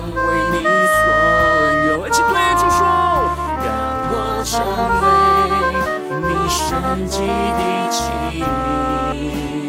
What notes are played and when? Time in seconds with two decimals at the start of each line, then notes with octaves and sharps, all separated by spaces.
0.15 C5
0.64 D#5
2.10 A#4
2.34 F4
3.38 F4
3.46 D#4
3.55 C4
4.52 A#3
4.64 G3
4.77 A#3
4.88 A#4
5.01 G4
5.49 G4
5.61 C5
5.73 C5
5.86 D#5
6.10 C5
6.22 C5
6.34 G4
6.46 F4
6.58 D#4
6.70 C4
6.82 C4
7.11 G3
7.27 A#3
8.40 C4